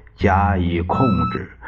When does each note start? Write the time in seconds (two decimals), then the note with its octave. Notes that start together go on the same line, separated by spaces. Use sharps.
0.21 F2 F#3
0.93 A#2 F#3 G#3 E6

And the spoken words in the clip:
加以控制，